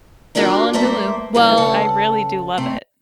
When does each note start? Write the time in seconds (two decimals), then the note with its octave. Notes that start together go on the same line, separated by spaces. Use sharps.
0.35 A#3 D4 F4 F#4 G#4 A#4
0.73 G2 A3 A#3 C5 E5
1.35 G2 C#3 E3
1.58 C#3 A4 F#5 A5
2.58 C3 A3 C4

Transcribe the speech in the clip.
They're all on Hulu. Well, I really do love it.